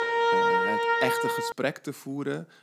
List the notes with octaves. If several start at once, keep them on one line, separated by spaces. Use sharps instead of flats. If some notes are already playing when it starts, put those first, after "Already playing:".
Already playing: A#4
A#4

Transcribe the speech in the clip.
eh, het echte gesprek te voeren